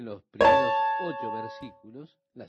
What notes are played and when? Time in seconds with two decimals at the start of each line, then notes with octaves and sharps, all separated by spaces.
0.41 C#5 A5